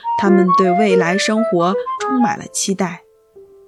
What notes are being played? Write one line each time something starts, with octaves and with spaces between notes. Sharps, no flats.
A#5
F4
C#6
F5
A#4
D5
E5
D6
B4
C6
G#4
G#5